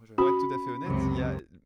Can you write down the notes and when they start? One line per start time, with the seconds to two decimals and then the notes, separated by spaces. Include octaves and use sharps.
0.18 C#4 F#4 B5
0.85 C#2 F#2 C3